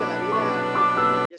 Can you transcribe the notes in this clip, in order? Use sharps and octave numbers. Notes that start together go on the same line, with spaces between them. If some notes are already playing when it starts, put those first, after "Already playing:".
Already playing: B2 F#3 B3 D4 D6
C#6
D6
E6